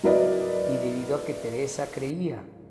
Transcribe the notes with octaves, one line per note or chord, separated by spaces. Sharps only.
F#3 E4 A#4 B4 D5 D#5